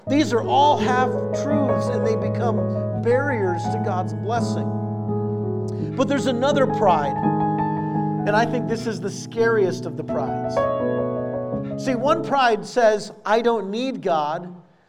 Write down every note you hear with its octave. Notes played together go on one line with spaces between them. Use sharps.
A2 G#3 D#5
G#4
F#4
G#4
A2 G#3 A4
B4
C#5
D#5
A2 G#3 D#5
C#5
B4
C#5
A2 G#3 C#5
F#4
C#5
D#5
A2 G#3 F#5
G#5
A5
G#5
A2 G#3 F#5
A2 G#3
A2 G#3 G#4
G#4
F#4
G#4
D#3 G#3 G#4
G#4
D#3 G#3 A4
G#5
A5
G#5
A5
D#3 G#3 G#5
G#5
A5
A5
D#3 G#3 G#5
F#5
E5
B2 A3 E5
B2 A3
B2 A3 E5
F#5
E5
C#5
D#5
B2 A3 B4
C#5
D#5
C#5
C#3 G#3 C#5
D#5
E5
A4